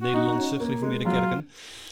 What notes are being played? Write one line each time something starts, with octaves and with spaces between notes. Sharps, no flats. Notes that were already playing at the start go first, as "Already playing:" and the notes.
Already playing: F#4
D#4
C#4
A#3
G#3
F#3 F4